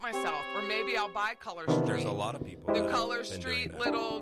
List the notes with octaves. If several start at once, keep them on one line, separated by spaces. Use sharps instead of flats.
C4 G4 C#5
C3 D#3 E3 B3 D4 E4
G#3 E4 G4 C5 D#5
D4 E4 G4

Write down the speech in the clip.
myself, or maybe I'll buy Color Street. There's a lot of people the that Color have been doing Street little